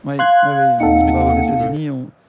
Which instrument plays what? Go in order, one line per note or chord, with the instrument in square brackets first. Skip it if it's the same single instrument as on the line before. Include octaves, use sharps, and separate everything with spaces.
[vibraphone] F5 [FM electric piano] C6 F#6 G#6
[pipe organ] D#2 C4 F#5 [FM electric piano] D#4 A4